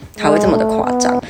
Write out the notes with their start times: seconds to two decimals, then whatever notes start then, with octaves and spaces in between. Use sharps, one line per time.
0.19 G#3
0.52 A3
0.84 B3